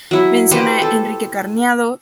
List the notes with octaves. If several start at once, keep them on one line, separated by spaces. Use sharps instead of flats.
F#3 E4
G4 B4 C5 D5
A4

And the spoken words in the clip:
Menciona a Enrique Carniado.